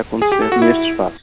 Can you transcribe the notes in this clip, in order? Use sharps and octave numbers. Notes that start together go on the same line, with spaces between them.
G#4
G4
A4
F#4
E4